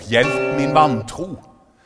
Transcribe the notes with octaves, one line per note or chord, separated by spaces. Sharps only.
C3 C#4 G4 D5 D7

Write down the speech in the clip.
hjelp min vantro'.